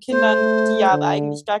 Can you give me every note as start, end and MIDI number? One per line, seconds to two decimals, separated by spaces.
0.11 0.89 57
0.11 0.98 72
0.91 1.35 50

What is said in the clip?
Kindern, die ja aber eigentlich gar